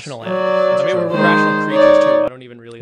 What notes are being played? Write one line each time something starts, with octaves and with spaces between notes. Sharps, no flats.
F#3 D5
D#3 G#3 C5
D#4 C#5 D5